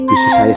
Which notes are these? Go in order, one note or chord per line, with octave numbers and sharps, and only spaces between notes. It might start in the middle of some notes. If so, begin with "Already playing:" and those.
Already playing: C4
C6
A#5
F5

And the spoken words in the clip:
puisi saya